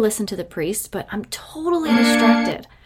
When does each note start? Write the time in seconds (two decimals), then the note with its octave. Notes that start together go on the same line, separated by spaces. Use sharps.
1.88 A#3 D4 G#6 C#7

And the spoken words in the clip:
listen to the priest, but I'm totally distracted.